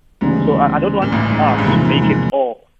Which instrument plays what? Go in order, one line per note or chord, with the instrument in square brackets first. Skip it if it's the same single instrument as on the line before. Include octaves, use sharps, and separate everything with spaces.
[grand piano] D2 C#3 E3 G3 B3 [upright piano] G#2
[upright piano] A#2
A1 A2
G#2
G#2
G2
[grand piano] E2 C3 F3 A#3 [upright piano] G#2
[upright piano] G#2
G#2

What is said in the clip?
so I, I don't want us to make it or